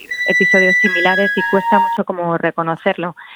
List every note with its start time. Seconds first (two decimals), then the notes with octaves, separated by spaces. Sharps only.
0.11 B6
0.51 B6
0.86 G#6
1.37 A#5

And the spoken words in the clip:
episodios similares y cuesta mucho como reconocerlo.